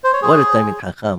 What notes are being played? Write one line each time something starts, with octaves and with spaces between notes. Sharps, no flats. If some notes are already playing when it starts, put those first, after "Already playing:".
C5
C#5
G#4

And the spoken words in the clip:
What a Talmid Hakam!